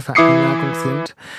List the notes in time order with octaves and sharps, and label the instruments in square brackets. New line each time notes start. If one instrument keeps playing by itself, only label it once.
[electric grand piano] E3 E4 D6 D#6 C7 C#7